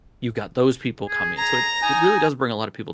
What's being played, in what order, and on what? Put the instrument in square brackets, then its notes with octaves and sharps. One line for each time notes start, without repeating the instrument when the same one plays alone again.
[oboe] G#4
[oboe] G#4 [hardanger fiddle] A#5
[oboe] D#4 [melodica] G#5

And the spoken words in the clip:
You've got those people coming, so it it really does bring a lot of people